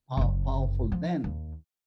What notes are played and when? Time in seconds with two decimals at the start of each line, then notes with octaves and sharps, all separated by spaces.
0.17 F#1 F#2
0.92 F3
1.24 D#2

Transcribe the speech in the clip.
pow- powerful then